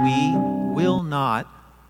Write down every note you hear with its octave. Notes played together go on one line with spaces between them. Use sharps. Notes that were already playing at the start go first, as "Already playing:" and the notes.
Already playing: C3 G#5
G3 D4
C3